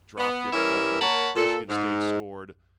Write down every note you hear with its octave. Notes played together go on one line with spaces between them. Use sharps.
B3
E3 G3 C#4 G4 A#4 E5
A#3 A#4 C#5 F#5 A5 B5
A#2 A4
G#2